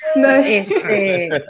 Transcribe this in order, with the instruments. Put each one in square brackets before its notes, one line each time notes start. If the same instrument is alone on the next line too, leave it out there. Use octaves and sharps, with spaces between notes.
[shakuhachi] D#5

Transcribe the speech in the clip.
este,